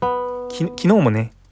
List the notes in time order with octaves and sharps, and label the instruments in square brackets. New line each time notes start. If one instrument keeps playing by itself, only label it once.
[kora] B3